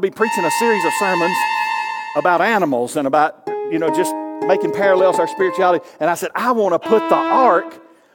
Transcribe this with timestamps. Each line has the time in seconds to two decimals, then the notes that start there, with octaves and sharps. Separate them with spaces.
0.21 A5 A#5 C6
3.47 G#4
3.88 D#4
4.42 G#4
4.83 G#4
4.98 A5
5.14 A5
5.40 C5
6.82 E4